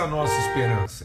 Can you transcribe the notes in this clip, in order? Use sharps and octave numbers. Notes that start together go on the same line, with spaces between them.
G4 A#4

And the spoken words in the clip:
é a nossa esperança.